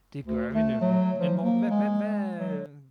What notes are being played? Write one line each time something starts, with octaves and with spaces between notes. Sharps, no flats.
D2
A3
F#3
F3
A#3
G#3
F#3